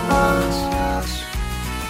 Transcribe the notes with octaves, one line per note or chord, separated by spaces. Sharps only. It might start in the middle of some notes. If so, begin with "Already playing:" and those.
Already playing: F3 A#3
C#4